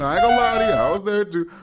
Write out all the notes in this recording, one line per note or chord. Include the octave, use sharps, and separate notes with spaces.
F5
F#5
F#5
E5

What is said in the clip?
I ain't gonna lie to you. I was there too.